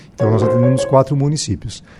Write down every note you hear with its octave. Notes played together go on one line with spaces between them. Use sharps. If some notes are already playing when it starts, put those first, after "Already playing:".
D#3 A3 C4 F#4 C#5
C5
C#5
C#5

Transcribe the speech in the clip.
Então, nós atendemos quatro municípios.